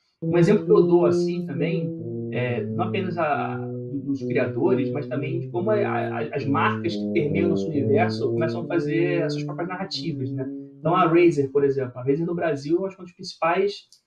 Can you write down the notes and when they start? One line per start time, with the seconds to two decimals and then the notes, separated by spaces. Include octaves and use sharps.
0.23 E3
0.67 F3
1.55 E3
1.99 A#2
2.44 A2
3.32 B2
4.20 B2
4.64 B2
5.09 C3
5.53 A#2
6.41 A2
6.86 G#2
7.30 G2
7.74 A2
8.19 A#2
8.63 D3
9.95 C#3
10.83 D#3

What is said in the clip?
Um exemplo que eu dou assim também, é, não apenas a, dos criadores, mas também de como a, a, as marcas que permeiam o nosso universo começam a fazer as suas próprias narrativas, né? Então a Razer, por exemplo, a Razer no Brasil, acho que é uma das principais